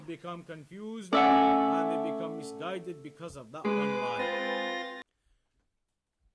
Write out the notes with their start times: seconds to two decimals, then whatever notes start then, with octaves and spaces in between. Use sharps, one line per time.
1.13 A3 C#4 D5 E5 F#5 G#5
3.65 G#3 G#4 B4 D6
4.19 C4 F4 A6 A#6